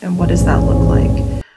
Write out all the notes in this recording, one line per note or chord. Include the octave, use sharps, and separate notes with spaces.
A#1 E2 G#2 C3 C#4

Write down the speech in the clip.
And what does that look like?